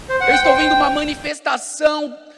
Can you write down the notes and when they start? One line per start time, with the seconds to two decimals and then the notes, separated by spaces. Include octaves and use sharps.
0.09 C5
0.21 F#5
0.32 G5
0.44 C5
0.56 G5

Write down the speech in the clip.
eu estou vendo uma manifestação